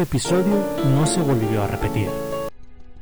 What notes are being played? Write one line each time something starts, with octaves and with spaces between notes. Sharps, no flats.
C#3 F3 A3 C#4 A#4
D4
E4
C#3 F3 A3 C#4 F4
G4
C#3 E3 A3 C#4 A4
C#5
C#5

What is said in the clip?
episodio no se volvió a repetir.